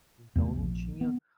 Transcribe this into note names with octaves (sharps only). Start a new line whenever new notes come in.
E2 C3 A3
A#1
B3